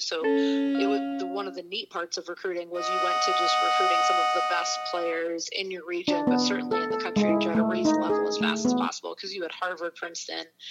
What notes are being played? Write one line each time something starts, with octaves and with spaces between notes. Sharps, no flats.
C#4 A4
F5
D#5 F#5
D4
B3
A4
A4
G#3
E4
A3
D#4
G#4
A3
B3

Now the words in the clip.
So it was the one of the neat parts of recruiting was you went to just recruiting some of the best players in your region, but certainly in the country to try to raise level as fast as possible because you had Harvard, Princeton,